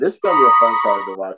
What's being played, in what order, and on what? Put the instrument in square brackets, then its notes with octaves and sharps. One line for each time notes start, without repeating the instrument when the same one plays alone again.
[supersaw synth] A#5 B5 C#6 [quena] D#6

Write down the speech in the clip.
this is gonna be a fun card to watch.